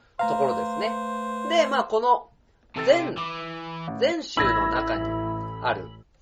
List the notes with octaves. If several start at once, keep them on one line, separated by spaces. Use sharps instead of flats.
A3 B4 C5 F5 A#5
C3 A4 E6 A6
E3 D6
A1
A1 E4 B5 E6 G#6 A#6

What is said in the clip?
ところですね。で、まあこの全、全宗の中にある、